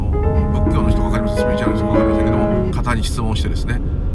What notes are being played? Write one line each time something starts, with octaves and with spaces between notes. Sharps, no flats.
G#4
G#3 A4
G#3
G#3
A2
G#3
G#3
G#3
G#3
G#3 B4
G#3
A2
G#3
A2 C#5
G#3
G#3
G#3
F#3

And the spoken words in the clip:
仏教の人か分かりませんスピリチュアルの人か分かりませんけども方に質問してですね